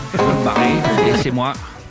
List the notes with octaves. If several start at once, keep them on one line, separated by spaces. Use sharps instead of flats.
G#3 C4
A#3 D#4 F#4
E4
G#4